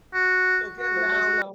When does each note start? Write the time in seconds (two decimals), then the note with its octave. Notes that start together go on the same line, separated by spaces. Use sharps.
0.14 F#4
0.80 F#4